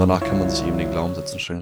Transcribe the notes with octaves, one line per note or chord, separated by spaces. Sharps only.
C2 D3 F#3 E4 F4 C#5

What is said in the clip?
danach kann man sich eben den Glaubensätzen stellen.